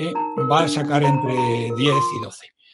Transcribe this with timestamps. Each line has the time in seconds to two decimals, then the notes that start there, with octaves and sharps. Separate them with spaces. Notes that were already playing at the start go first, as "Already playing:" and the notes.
Already playing: A#4
0.15 D#4 A#5
0.38 A#4
0.59 D4
0.82 D4
1.04 C5 A#5
1.14 A#5
1.26 G4 D#5
1.37 A#5
1.48 F4
1.70 A#4
1.86 D6
1.92 F4 C6